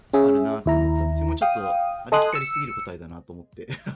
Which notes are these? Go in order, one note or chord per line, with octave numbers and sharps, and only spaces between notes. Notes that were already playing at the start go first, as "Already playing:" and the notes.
C#4 G#4 E5
D#2 E4 A#5
F5 G5 D#6
A4 D#5 G#5 C6 D#6 F#6
E6 C#7